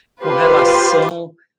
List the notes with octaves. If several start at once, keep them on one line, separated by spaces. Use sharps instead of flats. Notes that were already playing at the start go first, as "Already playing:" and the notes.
F4 G4 B4 C5 C6